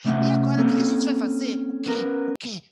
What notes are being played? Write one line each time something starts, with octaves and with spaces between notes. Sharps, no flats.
C3 A3 C#4 E5 F#5
A#3 C4 C#4 A4
B3 C#4 A#4